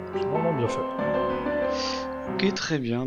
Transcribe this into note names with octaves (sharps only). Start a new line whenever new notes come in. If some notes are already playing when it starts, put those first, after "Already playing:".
Already playing: F#1 F#2 F#3
G3 G4
A3 A4
C4 C5
D2 D3 F#3 D4 D5
C4 C5
B3 B4
D4 D5
C4 C5
C2 C3 F#3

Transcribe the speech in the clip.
C'est vraiment bien fait. Ok, très bien.